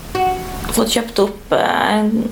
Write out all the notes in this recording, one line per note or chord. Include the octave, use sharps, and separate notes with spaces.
F#4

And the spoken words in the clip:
fått kjøpt opp eh, en